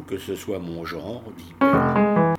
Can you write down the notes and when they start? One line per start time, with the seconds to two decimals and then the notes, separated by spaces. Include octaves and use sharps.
1.61 C#4
1.73 F1
1.96 G#3
2.16 E3